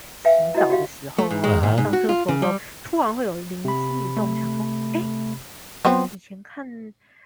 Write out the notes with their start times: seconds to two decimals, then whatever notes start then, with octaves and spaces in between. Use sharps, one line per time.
0.25 B4 E5 F5 G5 G#5
0.55 E4 F#4 D#5 F#5
0.70 F#4 G4 F5
1.18 A3
1.30 G#2
1.44 G#3
1.63 A#2
1.78 G#2
1.93 F#4
2.09 F4
2.28 C#3
2.42 G3
3.65 C3 B5
4.17 A3
5.85 F3 F#3 B3 C4